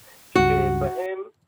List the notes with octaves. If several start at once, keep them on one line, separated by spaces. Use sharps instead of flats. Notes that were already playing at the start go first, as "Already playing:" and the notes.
C#2 G2 F#4